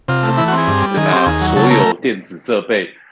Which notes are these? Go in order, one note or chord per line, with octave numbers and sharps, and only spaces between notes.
C3 F4
A3
E3 E4
F#4
C4
G#4
G2
G3
D#3 G#4
C4 G4
D#2 G#4
F#3
C#3 A4
A3 A#4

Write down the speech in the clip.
IC 元件啊，所有电子设备